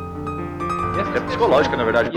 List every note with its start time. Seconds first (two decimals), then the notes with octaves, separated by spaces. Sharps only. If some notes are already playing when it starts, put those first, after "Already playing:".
Already playing: F1 F2 D3 F3 D#6
0.15 D3
0.27 D#6
0.38 F3
0.60 F3 D6
0.70 D#6
0.79 G1 D6
0.94 D6
1.06 G2
1.28 G1 C6
1.51 F3
1.57 G#5
1.61 A#5
1.73 G1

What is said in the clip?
Justo. E essas é psicológica, pessoas, na verdade.